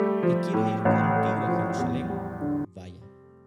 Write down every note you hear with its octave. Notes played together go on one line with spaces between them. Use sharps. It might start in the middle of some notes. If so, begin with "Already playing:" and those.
Already playing: G3 A3 G4
F3
A2
A1
A3
F3
E2
G3
D3